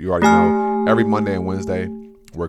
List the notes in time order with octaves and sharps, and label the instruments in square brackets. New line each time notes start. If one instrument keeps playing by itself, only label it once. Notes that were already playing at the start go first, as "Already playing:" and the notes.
[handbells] A3 G4 G#5 F6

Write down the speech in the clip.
You already know every Monday and Wednesday, we're